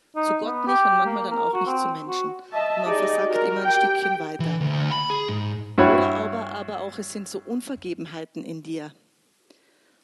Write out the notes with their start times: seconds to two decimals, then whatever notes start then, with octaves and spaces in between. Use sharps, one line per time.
0.16 D#4
0.44 B3
0.67 G4
1.06 A#3
1.31 A#4
1.54 F#4
1.66 C4
2.08 F#4
2.51 D#5 E5 A5
2.85 D#4 G4 G#4 D5 D#5
3.27 F#4 A#4
3.64 G4 G5
4.40 E3
4.61 D2
4.91 B5
5.10 G#4
5.29 G#2
5.78 G2 E4 F#4 C#5 B5